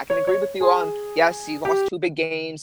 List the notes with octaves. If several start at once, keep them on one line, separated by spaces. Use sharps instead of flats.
C#5
C#5
G#4
G4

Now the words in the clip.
I can agree with you on yes. He lost two big games.